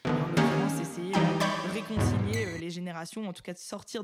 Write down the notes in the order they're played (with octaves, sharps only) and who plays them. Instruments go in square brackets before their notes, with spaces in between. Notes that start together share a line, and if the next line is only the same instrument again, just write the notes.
[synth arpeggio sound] B2 D3 D#3
D#3 A#3 C#4 G4
E3 G3 D#4 G5
C#5 D5 B5 G6
E2 G#2 B2
B6